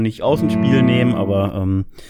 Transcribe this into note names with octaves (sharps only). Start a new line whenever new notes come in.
F#2 A2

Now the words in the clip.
nicht aus dem Spiel nehmen, aber ähm,